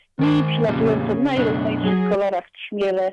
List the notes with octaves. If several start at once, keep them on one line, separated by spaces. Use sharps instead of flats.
D#3 A#4 C5
F2 A#2 C#3 G3
F#2 B2 D4
F#3 G#4